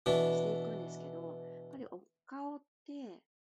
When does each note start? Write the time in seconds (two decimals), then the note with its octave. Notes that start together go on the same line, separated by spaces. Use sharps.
0.06 B2 E3 D4